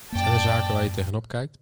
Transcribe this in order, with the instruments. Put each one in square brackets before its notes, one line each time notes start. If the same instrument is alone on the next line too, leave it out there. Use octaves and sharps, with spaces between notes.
[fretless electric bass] F#2 A#3 [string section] D5 G5 A5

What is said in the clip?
Zijn er zaken waar je tegenop kijkt?